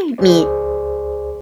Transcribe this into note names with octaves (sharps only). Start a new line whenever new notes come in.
C#2 G#4 C5 D5